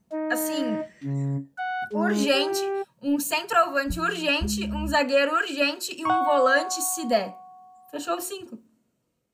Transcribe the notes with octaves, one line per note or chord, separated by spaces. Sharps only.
D#4
C#3
F#5
G#3
G4
F3
C#2
F#5 C#6